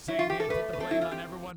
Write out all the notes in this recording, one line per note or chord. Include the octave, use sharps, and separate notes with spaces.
E4
F4
G4
A4
A3 B4
B4
C4 A4
E4
F4
C4 G4